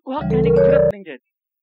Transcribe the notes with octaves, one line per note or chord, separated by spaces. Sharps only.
D2 C#3 E3 G3
A4
A#4
C#5
D5